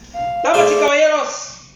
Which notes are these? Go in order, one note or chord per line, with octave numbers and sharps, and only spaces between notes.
F5
A3 G#4 C5 D5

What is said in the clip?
Damas y caballeros,